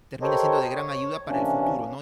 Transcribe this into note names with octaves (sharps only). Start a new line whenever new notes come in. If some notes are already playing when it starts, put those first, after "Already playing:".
G4 A4 A#4 C5 C#5 D#5
C#5
C3 E3 A#3 C#4 D4